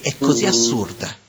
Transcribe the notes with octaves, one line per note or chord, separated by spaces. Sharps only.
C#3
A#2
B2
A#2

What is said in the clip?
è così assurda,